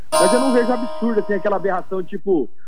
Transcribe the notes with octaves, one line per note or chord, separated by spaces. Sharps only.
D#4 E4 F5 G5 C6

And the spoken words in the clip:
Mas eu não vejo absurdo, assim, aquela aberração tipo